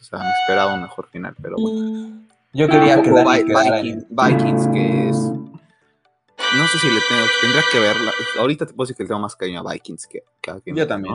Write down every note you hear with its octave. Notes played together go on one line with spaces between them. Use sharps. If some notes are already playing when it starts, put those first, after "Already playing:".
F#5
A3
E4 G5
A2 C#3
B4 D6 F#6 G6 B6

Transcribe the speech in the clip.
O sea, me esperaba un mejor final, pero bueno. Yo quería que Vikings, que es no sé si le tendría que verla. Ahorita te puedo decir que el tengo más cariño a Vikings que, a Yo también.